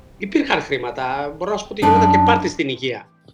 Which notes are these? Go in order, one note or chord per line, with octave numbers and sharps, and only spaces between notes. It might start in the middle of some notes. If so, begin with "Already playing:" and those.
F#2 D4 D#4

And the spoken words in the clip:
υπήρχαν χρήματα. Μπορώ να σου πω ότι γινόταν και πάρτι στην υγεία.